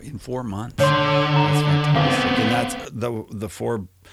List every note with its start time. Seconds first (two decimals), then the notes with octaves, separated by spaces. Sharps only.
0.80 D3 C#5 C6
1.36 A#5
1.96 B3 C4 G#4 F5